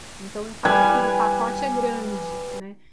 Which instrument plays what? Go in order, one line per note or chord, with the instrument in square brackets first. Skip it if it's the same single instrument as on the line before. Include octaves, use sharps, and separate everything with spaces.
[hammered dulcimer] G3 B4 G#5